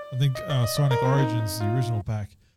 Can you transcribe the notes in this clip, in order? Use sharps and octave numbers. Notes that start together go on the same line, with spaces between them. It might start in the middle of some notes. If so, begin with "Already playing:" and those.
Already playing: D5
D#5
D5
D#5
D5
A#4
C4
D#4
D#4
F4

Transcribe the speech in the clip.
I think uh, Sonic Origins, the original pack,